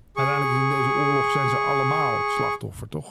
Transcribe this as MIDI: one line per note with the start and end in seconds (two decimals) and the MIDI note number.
0.17 2.54 68
0.17 2.54 85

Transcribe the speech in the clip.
uiteindelijk is in deze oorlog zijn ze allemaal slachtoffer, toch?